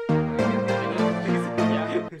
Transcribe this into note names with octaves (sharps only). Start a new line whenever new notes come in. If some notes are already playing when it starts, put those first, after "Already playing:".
Already playing: A#4
D#2 D#3 A#3
A2 G3 A#3 C5
A2 G3 A#3 C5
A2 F3 A3 D5
A#2 F3 A#3
A2 F3 A3 D#5